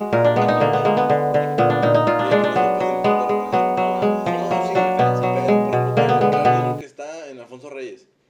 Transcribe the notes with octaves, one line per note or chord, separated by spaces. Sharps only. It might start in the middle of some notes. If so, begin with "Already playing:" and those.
Already playing: G#3 F#4
A#2 A#4
D4
G#3 B3
D#4
D3 A#3
B3
G#3 A#3
B3
D3
D3
A#2 B3
D4
A#2 D#4
D#4
A#2 F4
D4
G#3 D4
D4
F#3 B3
F#3
G#3 B3
G#3
F#3 B3
F#3
G#3
F3
F#3 A#3
F#3 D4
B2 B3
F#3
G#3
B2
D3 A#3
B3
G#3 B3
B3
B2 B3